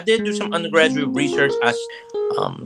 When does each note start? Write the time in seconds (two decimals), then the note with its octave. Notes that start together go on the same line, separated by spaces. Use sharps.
0.19 G#3
0.83 C4
1.16 F4
1.32 G#4
1.49 A#4
2.14 G#4